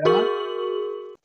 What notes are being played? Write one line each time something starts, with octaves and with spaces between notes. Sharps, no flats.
F#4 G#4 A#4 C#6 F#7